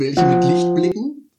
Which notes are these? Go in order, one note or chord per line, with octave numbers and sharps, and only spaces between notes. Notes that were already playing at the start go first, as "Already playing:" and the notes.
F3 F#5